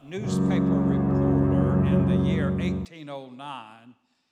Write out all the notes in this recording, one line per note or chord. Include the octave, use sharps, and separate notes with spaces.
C#2 F#2